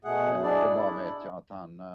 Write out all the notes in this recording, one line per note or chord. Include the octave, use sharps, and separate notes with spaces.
B2 A3 G#4 F#5
D4 E4 G#4 D5
E4